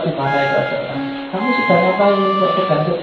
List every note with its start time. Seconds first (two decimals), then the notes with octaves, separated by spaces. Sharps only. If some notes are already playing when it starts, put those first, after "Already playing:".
0.23 F5 G#5
0.91 C#4
1.36 G#5 C6
2.01 D5